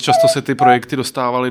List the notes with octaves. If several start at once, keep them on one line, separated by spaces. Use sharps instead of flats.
F#5
E5
F#5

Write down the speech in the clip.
často se ty projekty dostávaly